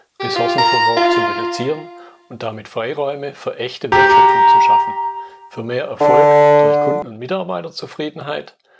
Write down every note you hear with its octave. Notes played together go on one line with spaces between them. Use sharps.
G4
F4
A#5
F4
G4 A#5
D3